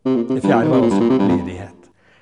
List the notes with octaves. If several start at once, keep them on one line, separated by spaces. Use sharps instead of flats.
C3
A#2
C3
G2
A#2
D#3
C3
A#2
G2
A#2
C3
G2
F2